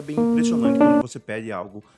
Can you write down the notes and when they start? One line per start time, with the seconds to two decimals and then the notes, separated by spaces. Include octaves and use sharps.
0.18 A#3
0.65 C#4
0.81 D4